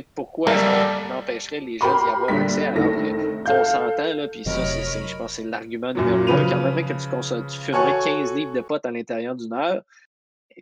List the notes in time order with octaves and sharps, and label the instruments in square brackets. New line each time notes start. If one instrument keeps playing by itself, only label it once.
[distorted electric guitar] G3 A4 [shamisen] A#3
[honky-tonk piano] G4 A#4 B5 C6
A#1 D3 G3 B6
F1 D3 D#3 E4 A4 A#6
A4 F5 G6
[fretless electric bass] F1 C3 F#3 [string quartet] A#4 C#5 B5 [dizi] D#5
[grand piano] F#2 A#2 F#3
C#3 F3 B4 D#7 F7
F#4 A4 C#5 G#5 A5 C#6